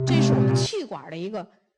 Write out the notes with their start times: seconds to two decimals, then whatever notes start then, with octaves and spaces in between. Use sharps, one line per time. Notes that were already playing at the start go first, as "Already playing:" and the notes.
Already playing: C3
0.09 G#3 C4
0.32 A#2